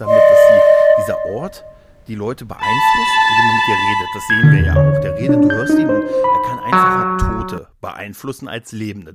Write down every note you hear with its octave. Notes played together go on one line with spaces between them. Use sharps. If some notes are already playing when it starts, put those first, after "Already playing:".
D5 D#5 C6
A5 B5
G#6
D3
E2
C#5
D4
G6
D#4
C5
B5
F#3